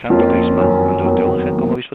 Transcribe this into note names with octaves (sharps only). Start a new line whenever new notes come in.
F2 F3 A#3 C#4 F4
F#2 D#3 F#3 C#4
F2 D#3 F#3 B3
B2 F#3 A#3